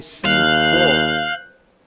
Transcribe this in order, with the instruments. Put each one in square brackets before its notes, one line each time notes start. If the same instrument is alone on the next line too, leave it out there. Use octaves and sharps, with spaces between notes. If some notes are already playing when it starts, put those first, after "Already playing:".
[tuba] D#2 [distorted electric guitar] F5 [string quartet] F#6 G6